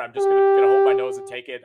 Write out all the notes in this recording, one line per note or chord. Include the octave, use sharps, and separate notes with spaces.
G4